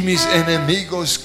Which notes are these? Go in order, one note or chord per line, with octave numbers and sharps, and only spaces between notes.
E4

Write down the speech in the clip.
mis enemigos